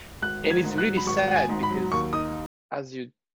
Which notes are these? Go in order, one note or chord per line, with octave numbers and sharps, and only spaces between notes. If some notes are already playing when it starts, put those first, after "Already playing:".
G#1 F#6
G#1
G#6
G#2
F#6
F#3
B5
G#1 C#6
G#1 F#5
G#5
G#2
B5
F#3
D#2 C#6
D#4 D#6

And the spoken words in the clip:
And it's really sad because, as you